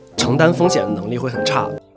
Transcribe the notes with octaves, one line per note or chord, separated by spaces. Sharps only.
C2 D#3 B3
G4 C5 F#5 G#5 D6
F3
G1 D#3 G#3 C5 G5 G6